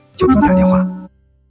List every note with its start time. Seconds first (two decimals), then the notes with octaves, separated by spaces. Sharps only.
0.21 F#4
0.28 C4
0.35 G#3
0.42 D4
0.48 F#3